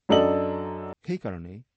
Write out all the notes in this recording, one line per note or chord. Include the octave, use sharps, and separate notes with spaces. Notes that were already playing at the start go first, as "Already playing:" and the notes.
F#2 F#3 D4 A4 D#5 F#7